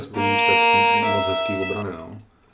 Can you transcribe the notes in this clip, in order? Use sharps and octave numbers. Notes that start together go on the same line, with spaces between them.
A#3
E5